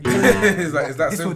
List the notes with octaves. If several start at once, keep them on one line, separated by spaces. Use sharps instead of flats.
B2
G3
G2